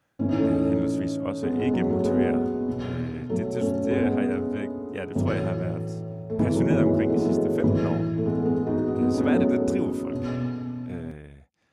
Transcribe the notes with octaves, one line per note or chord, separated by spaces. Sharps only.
A2 E3 C#4
D#4
A3 C#4
G#3 B3
G#3 B3
F#3
F#3 A3
G#3 B3
B2
F#3 A3
A3 C#4
G#3 B3
A2 E3 F#3
A3
E3 G#3
F#3
E3
E3 G#3
B3
A3
G#3
F#3 A3
A2 E3
A3
G#3 B3
G#3 B3
D#4 F#4
B3 D#4
G#3 B3
C#4
G#3 B3
F#3 A3
B2